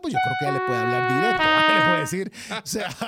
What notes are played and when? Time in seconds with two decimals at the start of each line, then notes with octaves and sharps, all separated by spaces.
0.16 F#5
0.46 F#4
1.39 D#4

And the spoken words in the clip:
pues yo creo que ya le puede hablar directo. Ya le puede decir, o sea,